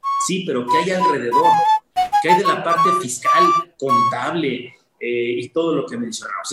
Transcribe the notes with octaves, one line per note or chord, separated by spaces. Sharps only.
C#6
B5
B5
B5
A5
G#5
A5
F#5
G#5
A5
C#6
D6
C#6
D6
D6
C#6
D6
C#6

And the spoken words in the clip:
Sí, pero ¿qué hay alrededor? ¿Qué hay de la parte fiscal, contable eh, y todo lo que mencionamos?